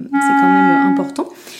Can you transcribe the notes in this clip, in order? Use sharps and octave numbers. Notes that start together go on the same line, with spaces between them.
C#4